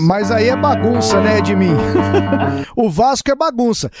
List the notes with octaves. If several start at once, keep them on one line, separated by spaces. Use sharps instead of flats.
G2
G2
A2
A2
F#2
G2
G2
A2
G2
G2
G2
C#3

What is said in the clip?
Mas aí é bagunça, né, Edmin? o Vasco é bagunça.